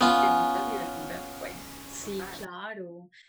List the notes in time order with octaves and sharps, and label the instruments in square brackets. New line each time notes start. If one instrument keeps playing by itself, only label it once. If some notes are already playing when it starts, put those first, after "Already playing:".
[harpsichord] B3 F4 [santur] C#4